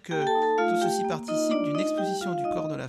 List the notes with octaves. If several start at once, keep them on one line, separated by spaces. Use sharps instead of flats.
A#3 G4 G5
G5
A4 A5
D#4
A4 A5
A3 F4 F5
A3 G4 G5
A#3
D#4 F4 D#5
A3 D4 D5
A3 D#4 D#5
G3 G4 G5
G3 F4 F5
F4 F5
A3 D#4 D#5